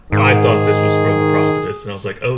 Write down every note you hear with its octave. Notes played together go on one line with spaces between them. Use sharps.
G#2 D#3 G#4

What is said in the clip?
I thought this was for the prophetess, and I was like, oh,